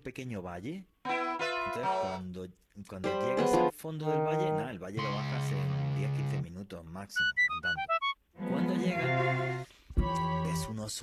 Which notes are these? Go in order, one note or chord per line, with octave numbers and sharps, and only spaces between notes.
B3 E4
F4 B4 E5
F#3 A3
G3 C5 B5
F#3 B3 G#4
F3
D#3
C#2 C6
F#6
B6
D#6
F#6
G5
E5
C#6
F3 F#3 G#3 B3
C3 F4 F#4 F5
F2 E3 G4 C#5 B5